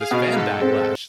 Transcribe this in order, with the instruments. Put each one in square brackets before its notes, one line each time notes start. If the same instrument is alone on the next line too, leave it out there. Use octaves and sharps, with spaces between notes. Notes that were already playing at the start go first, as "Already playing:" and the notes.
Already playing: [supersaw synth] G#4 F5
[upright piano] B2 B3
[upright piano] G#2 [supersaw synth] A4
[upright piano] G#3 C4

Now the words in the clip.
this fan backlash?